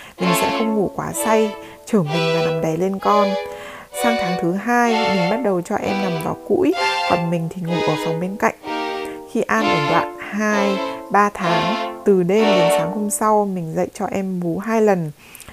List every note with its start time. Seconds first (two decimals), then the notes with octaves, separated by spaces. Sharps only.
0.20 A3 C#4 F4 A4 C#5
1.13 E4 A4 D5
2.08 G4 B4 E5
3.02 G#4 B4 D5
3.95 F#4 B4 D5 F#5
4.88 F#4 A4 D5 F5
5.82 B3 E4 G4 B4
6.76 G4 C5 F5 A5
7.70 D#4 G#4 B4
8.63 A#3 D#4 G4 A#4
9.57 D4 F4 A4
10.50 C#4 E4 A4 C5
11.44 A3 C4 F4
12.38 A3 D4 F#4 A#4 D5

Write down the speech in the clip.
mình sẽ không ngủ quá say, chở mình và nằm đè lên con. Sang tháng thứ hai, mình bắt đầu cho em nằm vào cũi, còn mình thì ngủ ở phòng bên cạnh. Khi An ở đoạn 2, 3 tháng, từ đêm đến sáng hôm sau, mình dậy cho em bú hai lần.